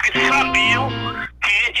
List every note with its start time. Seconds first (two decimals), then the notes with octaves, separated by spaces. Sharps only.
0.15 C3 F4
0.40 F4
0.64 A2
0.89 A#3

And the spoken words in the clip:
que sabiam que